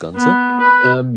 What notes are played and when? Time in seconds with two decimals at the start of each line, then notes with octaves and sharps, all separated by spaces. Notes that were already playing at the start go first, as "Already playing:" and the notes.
0.15 B3
0.60 B4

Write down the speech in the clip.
Ganze. Ähm,